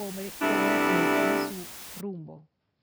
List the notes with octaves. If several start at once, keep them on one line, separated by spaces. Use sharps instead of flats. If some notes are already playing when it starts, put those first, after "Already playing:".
C3 G3 A3 B3 D4 E4